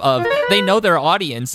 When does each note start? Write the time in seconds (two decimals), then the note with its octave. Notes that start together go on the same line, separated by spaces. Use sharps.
0.18 F4
0.24 A#4
0.30 C#5
0.36 D5
0.42 B4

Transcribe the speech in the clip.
of they know their audience.